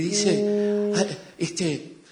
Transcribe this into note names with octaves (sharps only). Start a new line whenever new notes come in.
G#3